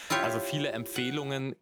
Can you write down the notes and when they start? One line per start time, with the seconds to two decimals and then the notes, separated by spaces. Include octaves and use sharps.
0.10 E4 F4 G4 C#5
0.96 F#5